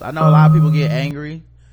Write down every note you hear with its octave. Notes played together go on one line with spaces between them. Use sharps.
D#3